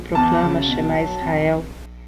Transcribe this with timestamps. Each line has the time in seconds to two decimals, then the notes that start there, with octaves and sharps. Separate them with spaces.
0.15 E2 A5
0.42 C#3 F#3
0.68 B2
0.95 F#3
1.21 F2